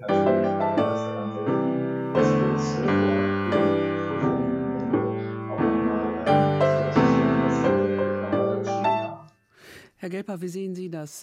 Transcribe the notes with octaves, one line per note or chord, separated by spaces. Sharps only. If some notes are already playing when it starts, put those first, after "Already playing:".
G2 E3 G3 D5 G5
C5 E5
D5 G5
E5 A5
A2 A3 D5
C3 E3 G3
E2 D3 A3 C5
G2 G3
G2 E3 G3 D5
E2 C3 G3
A2 G3
E2 E3 A3
G2 D3 G3 D5 G5
C5 E5
E2 C3 E3 A3
G2 G3 C5
C5
A2 G3 D5
D5 G5
E5 A5